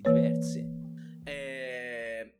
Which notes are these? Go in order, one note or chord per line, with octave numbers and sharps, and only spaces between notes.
E3 A#3 B4 C#5